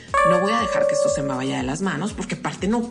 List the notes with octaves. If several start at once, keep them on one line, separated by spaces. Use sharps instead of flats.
C#5 D5